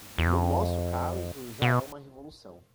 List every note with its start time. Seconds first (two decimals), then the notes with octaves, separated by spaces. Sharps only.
0.18 E2
0.26 F2
1.62 B2